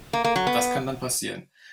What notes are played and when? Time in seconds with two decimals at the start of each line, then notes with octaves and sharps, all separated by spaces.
0.13 A#3
0.24 A#3
0.36 F#3
0.47 B3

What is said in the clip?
Das kann dann passieren.